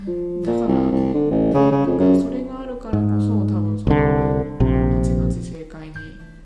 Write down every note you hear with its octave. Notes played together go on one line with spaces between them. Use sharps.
F3
A#2
C2
C2
D3
A1
C#3
C#3
F2
F#2
G#2
C2 D3
A#1 C3